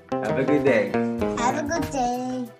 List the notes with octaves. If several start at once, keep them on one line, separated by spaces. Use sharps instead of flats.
C3 C4
D#3 D#4
C3 C4
A#2 A#3
A#2 A#3
G#2 G#3
G#3
A#2 A#3
D#3 D#4